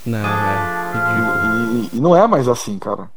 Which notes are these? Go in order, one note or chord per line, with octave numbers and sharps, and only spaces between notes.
F3 A3 D4 G#4 A5
F5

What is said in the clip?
Não, é E, ridículo. e- e não é mais assim, cara.